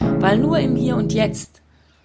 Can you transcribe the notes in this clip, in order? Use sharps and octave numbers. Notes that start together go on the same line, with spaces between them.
A1 G#2 C#3